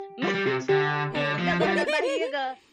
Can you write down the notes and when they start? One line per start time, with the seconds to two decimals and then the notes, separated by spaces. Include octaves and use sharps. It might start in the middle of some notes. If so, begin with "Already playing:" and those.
Already playing: G4
0.23 G3
0.35 G3
0.46 C3
0.69 D3 G4
1.16 D3
1.39 F3
1.61 G3 F4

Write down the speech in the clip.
mas com hum. muita dor na barriga.